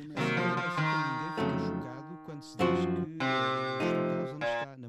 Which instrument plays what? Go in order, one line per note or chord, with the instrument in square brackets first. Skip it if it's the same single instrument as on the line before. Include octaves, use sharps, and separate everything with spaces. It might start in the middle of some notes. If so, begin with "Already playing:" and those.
[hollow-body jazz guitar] C3 F#3 A#3 [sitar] D#3
[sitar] F3
F3
D#3
[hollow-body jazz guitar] F2 C#3 F#3 A3
F#2 F3 C4 F#4
[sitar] C3
[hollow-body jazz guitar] F3 A3 D#4
[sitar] A#2